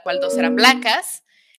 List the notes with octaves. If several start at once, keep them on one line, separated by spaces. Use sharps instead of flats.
C#5
C#4
A#4
B3
D4